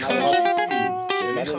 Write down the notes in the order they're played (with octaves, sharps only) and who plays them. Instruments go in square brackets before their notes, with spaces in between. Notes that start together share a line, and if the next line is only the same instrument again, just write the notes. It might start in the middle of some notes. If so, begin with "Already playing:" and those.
[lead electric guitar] B3
[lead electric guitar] C4 [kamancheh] F4
[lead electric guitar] F#4
G4
G#4
[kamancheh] F#4 [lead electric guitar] G4
[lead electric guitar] G4
F#4